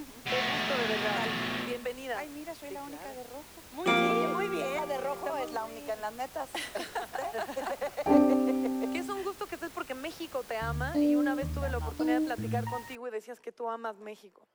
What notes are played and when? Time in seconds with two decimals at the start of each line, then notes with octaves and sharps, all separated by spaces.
0.26 B2 A3
3.86 F3 A#3 G4 D6
8.06 C4 D4 G4 G5
10.62 D2
10.95 D4
11.42 D#2
11.99 D#4
12.38 A2
12.67 A#5